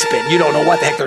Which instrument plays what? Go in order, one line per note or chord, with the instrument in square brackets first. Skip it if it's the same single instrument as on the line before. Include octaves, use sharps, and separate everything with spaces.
[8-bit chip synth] A#4 A5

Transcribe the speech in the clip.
spin. You don't know what the heck they're